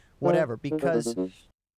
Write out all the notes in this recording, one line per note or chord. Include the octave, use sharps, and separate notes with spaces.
F3
D#3
C#3
A#2
A#2
F#2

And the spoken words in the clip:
whatever. Because